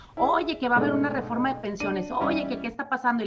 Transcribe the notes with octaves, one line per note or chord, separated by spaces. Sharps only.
E4 G#4
G#2 B2 G#3 A3 D4
D4 D#7
E3 G3 C#4 D#4 E4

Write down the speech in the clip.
Oye, que va a haber una reforma de pensiones, oye, que qué está pasando y